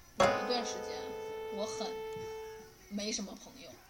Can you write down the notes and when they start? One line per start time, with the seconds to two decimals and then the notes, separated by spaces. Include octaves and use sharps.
0.20 G#3 B3 C4 A4 C#5 F5